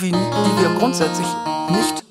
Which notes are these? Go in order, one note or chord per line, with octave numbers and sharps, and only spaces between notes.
A#2 D#4
G#3 C#4
D#4
F3 F4
F3
A#3 D#4
A#3
D#3
D#3
F4
D#4